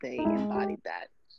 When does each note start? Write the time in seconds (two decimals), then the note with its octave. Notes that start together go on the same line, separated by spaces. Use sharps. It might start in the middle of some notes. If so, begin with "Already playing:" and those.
0.18 D#4
0.25 G#3 E4
0.55 G4